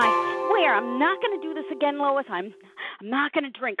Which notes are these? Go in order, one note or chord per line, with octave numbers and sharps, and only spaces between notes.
F4 G4 C5 A5